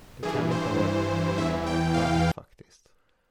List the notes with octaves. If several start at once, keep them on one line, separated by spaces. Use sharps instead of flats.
G2 E3 G#4
C5
E2 E3 E5
G5
F5